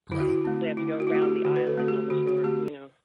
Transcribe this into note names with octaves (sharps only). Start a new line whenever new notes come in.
D3 E4
F#4
E4
A3 C4
D3 E4
F#4
E4
A3 C4 F#4
G4
D3 F#4
B4
A4
A3 C4 F#4
G4
D3 F#4
F#4
A3 C4 G4